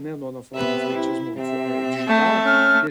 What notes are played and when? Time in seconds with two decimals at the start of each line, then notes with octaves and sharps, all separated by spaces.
0.53 C3 B3 B4 E5
0.92 E4
1.36 C3 C4 E5
2.08 A3
2.45 C#4 F6